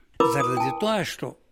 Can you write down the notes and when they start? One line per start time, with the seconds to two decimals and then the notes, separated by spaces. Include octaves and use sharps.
0.20 E4 A#4 B4 B5 D6 E6
0.40 D#6
0.57 G5 A5